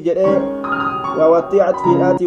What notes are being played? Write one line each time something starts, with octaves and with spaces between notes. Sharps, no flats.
D#3 G#3 C#4 C#6
D#6
F6
D#6
C#6
B5
C#3 F3 G#3 C#4 F4 A#5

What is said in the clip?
jedhee ووطيعت في الآتي